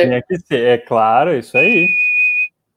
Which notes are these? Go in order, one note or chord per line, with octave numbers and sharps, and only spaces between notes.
D#7